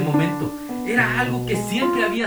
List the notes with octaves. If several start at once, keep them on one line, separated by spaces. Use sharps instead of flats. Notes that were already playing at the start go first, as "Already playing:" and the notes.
Already playing: D3
D4
D4
B3
B2
B2
G#3
F4